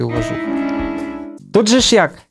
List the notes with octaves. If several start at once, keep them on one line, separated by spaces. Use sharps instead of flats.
D#4 E4
G#3 C#4 D4 E4